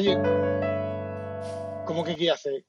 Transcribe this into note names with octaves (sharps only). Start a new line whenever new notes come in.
G2 D3 A3 C#5
B4
C#5
E5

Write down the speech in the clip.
y- ¿Cómo que qué hace?